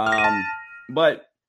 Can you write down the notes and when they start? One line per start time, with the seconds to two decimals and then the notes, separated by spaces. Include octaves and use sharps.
0.06 F6
0.12 A#6
0.18 D#7
0.24 A5